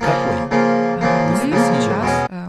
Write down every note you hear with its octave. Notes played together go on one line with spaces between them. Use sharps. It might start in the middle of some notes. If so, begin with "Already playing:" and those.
C#3 F3 A#3
C#3 F3 A#3
C#3 F3 A#3
C#3 F3 A#3
B2 G#3 C#4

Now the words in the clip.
какой? А, Вы мы сейчас, а,